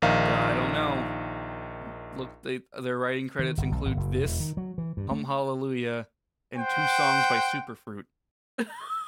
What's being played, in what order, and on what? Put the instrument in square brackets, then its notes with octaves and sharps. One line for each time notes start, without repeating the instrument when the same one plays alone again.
[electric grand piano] A#1 D#3 D#4 F5
[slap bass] D#3
G1
B1
G#1
F#1
E1
D#3
F#3
E3
G2
A3
[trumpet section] C5 F#5 G5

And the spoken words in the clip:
I don't know. Look, they their writing credits include this, Hum Hallelujah, and two songs by Superfruit.